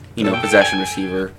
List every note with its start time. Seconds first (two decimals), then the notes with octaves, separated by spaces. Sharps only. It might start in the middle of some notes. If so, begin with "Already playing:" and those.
0.24 A4
0.33 G5
0.43 A4
0.52 G5
0.61 G#5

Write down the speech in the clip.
You know, possession receiver.